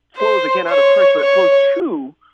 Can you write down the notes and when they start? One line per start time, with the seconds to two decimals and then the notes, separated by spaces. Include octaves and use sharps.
0.17 C5
0.69 C#5
1.21 C#5